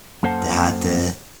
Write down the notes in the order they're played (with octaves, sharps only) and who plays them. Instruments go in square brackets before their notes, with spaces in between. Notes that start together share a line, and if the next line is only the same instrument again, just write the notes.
[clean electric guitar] F#2 A#3 A4 C5 F#5 A5